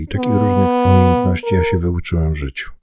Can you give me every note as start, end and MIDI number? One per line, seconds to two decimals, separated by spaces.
0.17 1.36 59
1.43 1.73 70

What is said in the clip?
I takich różnych umiejętności ja się wyuczyłem w życiu.